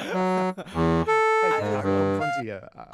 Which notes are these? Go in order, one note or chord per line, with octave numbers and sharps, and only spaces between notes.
F#3
E2
A4
G#2
G2
F5